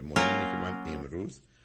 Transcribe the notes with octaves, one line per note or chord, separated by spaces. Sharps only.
F#3 A#3 C#4 F4 A#4